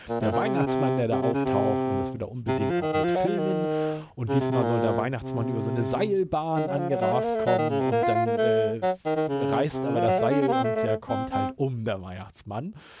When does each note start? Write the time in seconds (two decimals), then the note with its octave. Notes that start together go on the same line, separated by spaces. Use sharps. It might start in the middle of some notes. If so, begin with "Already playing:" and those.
0.09 A#2
0.21 A2
0.32 A#2
0.44 C3
0.55 C#3
0.66 C3
1.11 C3
1.22 C3
1.34 C#3
1.45 C3
2.48 C3
2.59 C3
2.70 F3
2.82 D#3
2.93 D#3
3.04 F3
3.15 F#3
3.27 F3
3.38 D#3
4.29 C#3
4.40 C3
4.52 C3
4.63 A#2
5.20 C3
6.55 D#3
6.67 F#3
6.78 F3
6.90 F#3
7.01 F#3
7.13 A3
7.24 A#3
7.35 A3
7.46 F#3
7.58 D#3
7.70 C#3
7.80 C3
7.92 A#3
8.03 F4
8.15 F4
8.26 A#3
8.37 A3
8.82 F#3
9.05 D#3
9.16 D#3
9.28 C#3
9.73 C3
9.85 C#3
9.96 F3
10.07 F#3
10.19 A3
10.30 C#4
10.41 C#4
10.48 A#3
10.53 C4
10.64 A3
10.76 A3
10.87 A3
11.09 C4
11.32 C4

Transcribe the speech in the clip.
der Weihnachtsmann, der da auftaucht. Und das will er unbedingt auch mit filmen. Und diesmal soll der Weihnachtsmann über so eine Seilbahn angerast kommen. Und dann äh, reißt aber das Seil und der kommt halt um, der Weihnachtsmann.